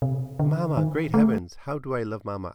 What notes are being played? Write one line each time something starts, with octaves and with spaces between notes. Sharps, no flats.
C3
D3
D#3
A3